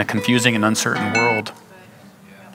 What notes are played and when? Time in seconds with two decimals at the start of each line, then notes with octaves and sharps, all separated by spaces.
0.17 B4
0.95 F3 B3 F#5
1.15 F#6 C#7 E7